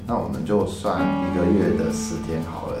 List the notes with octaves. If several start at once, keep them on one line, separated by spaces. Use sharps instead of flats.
G3 C#4
A3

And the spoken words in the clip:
那我们就算一个月的十天好了。